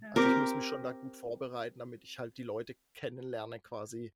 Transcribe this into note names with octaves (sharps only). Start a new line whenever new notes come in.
C4 G4 A#4